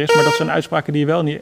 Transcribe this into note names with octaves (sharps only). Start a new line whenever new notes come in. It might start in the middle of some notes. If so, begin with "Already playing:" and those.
A#4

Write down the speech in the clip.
is, maar dat zijn uitspraken die je wel in die,